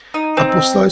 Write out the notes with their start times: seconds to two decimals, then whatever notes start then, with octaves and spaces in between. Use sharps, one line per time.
0.14 D#4
0.37 C4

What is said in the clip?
a poslali